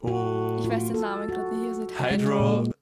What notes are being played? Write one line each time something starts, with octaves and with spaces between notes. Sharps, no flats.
F#4
F4
A4
F#4
G#3
A#2